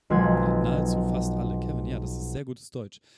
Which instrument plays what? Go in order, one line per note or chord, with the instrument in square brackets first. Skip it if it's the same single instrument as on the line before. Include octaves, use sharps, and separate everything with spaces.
[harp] B1 F3 G#3 B4 G#6